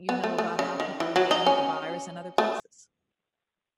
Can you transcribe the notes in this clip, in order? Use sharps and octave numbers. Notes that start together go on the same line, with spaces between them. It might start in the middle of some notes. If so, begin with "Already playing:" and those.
B3
A3
A3
C#3
D#3
E3
F#3
D#4
C#4
A3